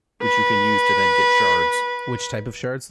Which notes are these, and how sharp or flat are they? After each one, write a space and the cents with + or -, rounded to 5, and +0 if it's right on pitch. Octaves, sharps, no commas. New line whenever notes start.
B4 -20